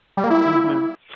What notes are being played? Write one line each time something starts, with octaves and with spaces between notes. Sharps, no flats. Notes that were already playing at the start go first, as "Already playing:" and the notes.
G3
A#3
E4